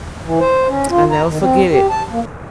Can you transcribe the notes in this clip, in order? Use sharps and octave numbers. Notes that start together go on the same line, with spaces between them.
E3
C5
C#4
F4
A#5
D#3
C4
G4
A5
A#3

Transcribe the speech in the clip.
I never forget it.